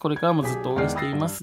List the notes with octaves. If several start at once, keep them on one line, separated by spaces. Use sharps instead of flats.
G#6
B1 G4 G#4 B6
E2 D#3 G#3 D5 F6 C7
G5 D#6 E6 A6 A#6 C7
G2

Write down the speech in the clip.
これからもずっと応援しています。